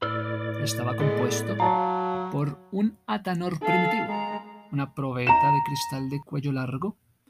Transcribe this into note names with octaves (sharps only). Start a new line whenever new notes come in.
A2 B4 D5 E6 F6
G#3 B3 A4 D#5
F#3 F5 A5 A#5
A4 F5
G#3 A#5
A#5 E7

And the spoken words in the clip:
estaba compuesto por un atanor primitivo, una probeta de cristal de cuello largo,